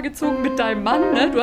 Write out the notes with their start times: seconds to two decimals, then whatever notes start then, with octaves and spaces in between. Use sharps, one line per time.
0.23 C4 C5
0.91 F4 C5
1.02 D#4
1.13 C#4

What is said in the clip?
gezogen mit deinem Mann, ne? Du